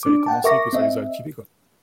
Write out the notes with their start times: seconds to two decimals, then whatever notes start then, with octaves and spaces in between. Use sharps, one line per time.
0.03 D4 D6
0.26 F#5 G5 A5
0.44 A#4 E5 C#6 D6 A#6
0.73 C4 D#5 E5